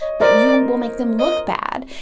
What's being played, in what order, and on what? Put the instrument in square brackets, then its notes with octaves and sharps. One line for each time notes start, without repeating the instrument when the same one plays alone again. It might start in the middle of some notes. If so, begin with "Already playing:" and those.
Already playing: [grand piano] C#5 D#5
[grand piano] A#4 C5 [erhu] D5
[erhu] D#5